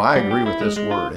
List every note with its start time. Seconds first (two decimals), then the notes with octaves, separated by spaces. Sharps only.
0.16 G3
0.31 G4
0.46 E4
0.61 G#3
0.76 G#3
0.91 F4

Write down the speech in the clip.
I agree with this word.